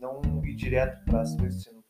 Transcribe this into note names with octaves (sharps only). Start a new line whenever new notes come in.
D#2
A2
F#1
G3
D#3 A#3
F#2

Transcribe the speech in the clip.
não ir direto para ações, sendo